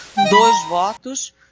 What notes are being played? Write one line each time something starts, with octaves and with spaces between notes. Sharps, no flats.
G5
D#5
B5
A#5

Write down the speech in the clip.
Uhum. Dois votos